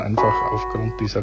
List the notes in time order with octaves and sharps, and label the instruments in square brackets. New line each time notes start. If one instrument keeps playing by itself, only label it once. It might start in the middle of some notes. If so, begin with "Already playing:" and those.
[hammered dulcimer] F#4 G#5 B5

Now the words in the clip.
einfach aufgrund dieser